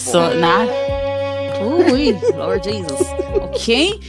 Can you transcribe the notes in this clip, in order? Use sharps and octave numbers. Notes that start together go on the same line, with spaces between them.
B3
C#4
B3
C#4
C#4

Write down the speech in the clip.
So not. Ooh, Lord Jesus. Okay,